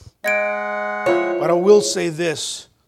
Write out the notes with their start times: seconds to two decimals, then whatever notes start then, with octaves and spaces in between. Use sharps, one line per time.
0.24 G#3 D#5 F#5 G#6 D7
1.06 F3 E4 C5 C#5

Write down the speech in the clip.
But I will say this